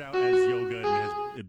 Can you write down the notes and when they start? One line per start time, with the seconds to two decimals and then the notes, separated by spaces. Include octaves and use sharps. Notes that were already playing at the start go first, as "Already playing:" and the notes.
0.13 F#4
0.84 G#4